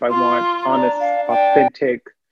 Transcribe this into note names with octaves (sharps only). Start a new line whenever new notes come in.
F4 C6
C6
D4 A#5
D4 F5
D4 G5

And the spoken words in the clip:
I want honest, authentic